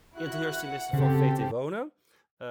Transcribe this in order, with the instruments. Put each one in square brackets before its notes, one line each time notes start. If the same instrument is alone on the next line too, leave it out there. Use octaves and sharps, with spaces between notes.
[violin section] E4 F#4 F#6
F#5
[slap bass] C#3 [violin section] C4 G4 A4